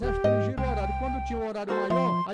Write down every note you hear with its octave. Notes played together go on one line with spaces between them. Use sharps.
D#1 G4
G#2 D#5
C2 G#3 G5
A#3 F#4 A4 C5
F3 E5 C6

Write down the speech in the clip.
restringiram o horário. Quando tinha um horário maior, a